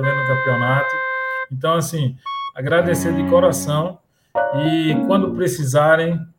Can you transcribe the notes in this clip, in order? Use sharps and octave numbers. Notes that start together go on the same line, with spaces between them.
C5
C#6
F#2 C#4
C#5 D5 F5 A#5 F#6
E4 F5
G#3 A#3 B3 C#4
A#1